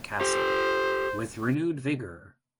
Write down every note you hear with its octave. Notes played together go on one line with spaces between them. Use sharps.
G4 A4 C5